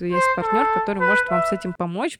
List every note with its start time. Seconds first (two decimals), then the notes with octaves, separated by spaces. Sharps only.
0.12 C5
0.42 A4
1.00 B4
1.30 E5